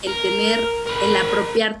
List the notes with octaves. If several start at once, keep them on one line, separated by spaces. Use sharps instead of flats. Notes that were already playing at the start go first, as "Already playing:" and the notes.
A#4
A#4 B5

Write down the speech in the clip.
el tener el apropiar,